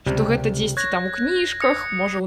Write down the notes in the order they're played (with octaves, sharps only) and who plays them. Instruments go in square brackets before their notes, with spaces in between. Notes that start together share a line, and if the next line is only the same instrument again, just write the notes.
[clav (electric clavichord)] C#2 C3 G3
[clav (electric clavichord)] C#5 [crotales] F#6 G#6 A#6
[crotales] D#6 C#7